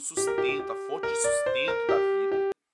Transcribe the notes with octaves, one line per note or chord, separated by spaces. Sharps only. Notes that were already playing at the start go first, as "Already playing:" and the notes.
G4
A#4
G4
G4
G4
A#4
D5
C5
A#4
G4
G4